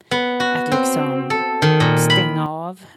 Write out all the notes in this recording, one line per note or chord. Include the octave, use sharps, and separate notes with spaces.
B3
F#4
C4
A4
D#3
A#2
B5